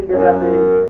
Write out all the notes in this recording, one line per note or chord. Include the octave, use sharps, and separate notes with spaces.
F#2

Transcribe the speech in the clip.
ਜਗ੍ਹਾ ਤੇ